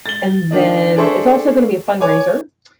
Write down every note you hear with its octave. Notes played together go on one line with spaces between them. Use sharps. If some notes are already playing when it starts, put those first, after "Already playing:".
A6 G7
D#3 D4 D#5
D4 G#4 A4 C5 E5 C#6
C#5 G#5 D6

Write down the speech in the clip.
And then it's also going to be a fundraiser.